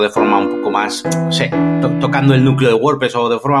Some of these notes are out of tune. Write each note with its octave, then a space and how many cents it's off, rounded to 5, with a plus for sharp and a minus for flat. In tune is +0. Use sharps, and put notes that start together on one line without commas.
B3 -30 D4 +0 F4 +0
E3 +0 C4 -30
E3 -5 D4 -35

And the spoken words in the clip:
de forma un poco más, no sé, tocando el núcleo de WordPress o de forma